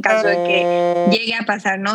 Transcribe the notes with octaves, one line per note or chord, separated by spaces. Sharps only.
A3
F3
F3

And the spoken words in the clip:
caso de que llegue a pasar, ¿no?